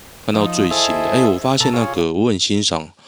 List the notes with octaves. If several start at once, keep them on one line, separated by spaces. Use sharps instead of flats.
F3 D#4
E4 G#4 A4 C5 D#5 E5
B2 A4 A5 A#5 E6
F4 G#4 C#5